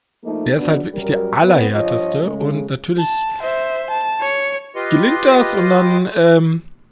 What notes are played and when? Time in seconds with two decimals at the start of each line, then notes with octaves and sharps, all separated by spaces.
0.24 F3 A3 A#3 D#4
0.57 F3 F#3 B3 D4
0.93 F#2 F#3 G3 A#4
1.43 B3 C4
1.74 G2 F3 F4 C#5 D#5
2.22 C#3 G#3 A3
2.99 A5
3.40 C5 E5
3.91 A5
4.20 C#5 C#7
4.76 F4 G4 B4 D#5 C6